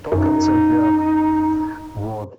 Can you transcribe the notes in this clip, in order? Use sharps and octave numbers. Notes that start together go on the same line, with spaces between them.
F#2 D#4